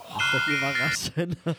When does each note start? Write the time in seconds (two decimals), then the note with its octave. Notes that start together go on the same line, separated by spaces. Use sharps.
0.19 F6 F#6 C7 D#7 E7 G7
0.48 A#6 C7 D7 D#7
0.75 F6 A6 A#6 C7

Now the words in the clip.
Oh. Lasst euch überraschen.